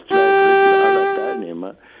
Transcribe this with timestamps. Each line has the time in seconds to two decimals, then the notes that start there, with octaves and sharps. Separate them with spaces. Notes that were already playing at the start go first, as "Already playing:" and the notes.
0.11 G4